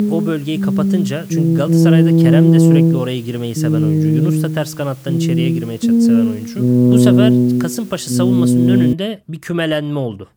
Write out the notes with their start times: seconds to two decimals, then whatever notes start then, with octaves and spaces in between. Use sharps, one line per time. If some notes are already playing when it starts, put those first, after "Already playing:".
Already playing: G#3
0.55 G3
1.30 E3
1.68 E3
3.57 D#3
5.08 E3
5.83 A#3
6.58 B2
8.10 B2